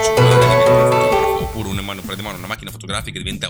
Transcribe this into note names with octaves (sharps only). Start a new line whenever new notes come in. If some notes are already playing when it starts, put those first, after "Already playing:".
Already playing: A3
B2 B4
B4
A3 C#5
B2
A3
G4